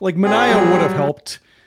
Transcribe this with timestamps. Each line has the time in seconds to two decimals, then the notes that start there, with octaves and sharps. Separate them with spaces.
0.24 A#2 C4 G#4
0.49 F#3 G3